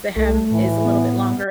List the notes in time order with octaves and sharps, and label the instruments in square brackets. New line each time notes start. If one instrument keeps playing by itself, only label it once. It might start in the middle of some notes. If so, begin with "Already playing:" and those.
[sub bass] C2 [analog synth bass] A3 [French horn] A4
[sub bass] A2 [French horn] E3
[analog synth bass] B3